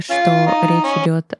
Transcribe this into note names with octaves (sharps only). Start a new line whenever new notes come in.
C#4 F4
D#4
C#4